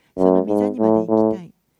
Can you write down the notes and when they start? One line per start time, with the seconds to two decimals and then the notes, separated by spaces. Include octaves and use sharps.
0.18 F#2
0.48 G#2
0.79 A2
1.09 A2